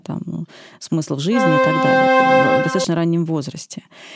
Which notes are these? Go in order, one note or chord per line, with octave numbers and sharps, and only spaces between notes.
C4 C5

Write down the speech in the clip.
там, ну, смыслов жизни и так далее, в достаточно раннем возрасте.